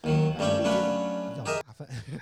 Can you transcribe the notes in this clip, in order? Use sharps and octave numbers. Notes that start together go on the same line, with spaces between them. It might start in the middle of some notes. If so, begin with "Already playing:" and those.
D#2 D#3 F#3
G2 G3 A3 C#4 G4
F#3 A3 C#4 D4 B4 F5
G4 G#4 A#4 D#5 E5